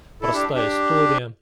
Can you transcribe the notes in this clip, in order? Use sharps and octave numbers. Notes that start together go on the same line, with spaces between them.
E4 A4
D4 G4
D4 G4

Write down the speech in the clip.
простая история.